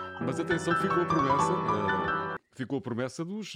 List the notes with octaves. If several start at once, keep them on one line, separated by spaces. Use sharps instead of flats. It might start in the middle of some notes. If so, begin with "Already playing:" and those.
Already playing: F#2 E6 G6
E3 G3
F#2 F#6 A6
E6 G6
E3 G3
C#6 E6
F#2 D6
C#6
B5
E3 G3 A5 C#6
F#2 B5 D6
F#6 A6
E3 G3
A6
E6 G6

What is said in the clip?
mas atenção que ficou a promessa, ah, ficou a promessa dos.